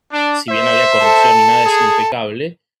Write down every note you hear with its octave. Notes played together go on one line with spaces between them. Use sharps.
D4
C5 E5
A4
G#4